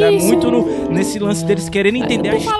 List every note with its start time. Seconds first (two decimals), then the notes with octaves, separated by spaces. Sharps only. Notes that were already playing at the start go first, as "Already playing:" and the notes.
0.14 E3 F3 D#4 E4
0.66 E2 C3 D4 A4
1.21 E3
1.96 A2 D3 E3 F3